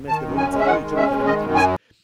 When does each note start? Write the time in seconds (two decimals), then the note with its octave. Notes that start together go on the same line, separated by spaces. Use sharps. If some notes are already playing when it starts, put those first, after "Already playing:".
0.08 D#3 A5
0.23 F#2
0.37 C#4 G#5
0.53 G#3
0.59 E5
0.66 D#3 F#5
0.81 G#3
0.96 C#4 E5
1.11 G#3
1.26 D#3 D#5
1.40 F#2
1.55 G#5